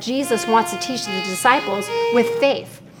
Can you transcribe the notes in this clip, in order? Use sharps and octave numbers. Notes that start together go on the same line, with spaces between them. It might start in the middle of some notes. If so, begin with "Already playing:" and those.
F4
G#4
G#4
A#4